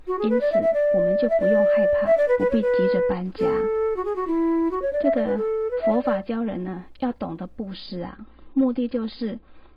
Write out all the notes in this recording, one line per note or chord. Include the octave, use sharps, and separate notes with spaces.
F#4
G#4
B4
D5
E5
E5
D5
E5
D5
E5
D5
B4
B4
C#5
B4
A4
F#4
G#4
F#4
E4
F#4
C#5
D5
E5
D5
B4
A4
B4
E5
D5
D5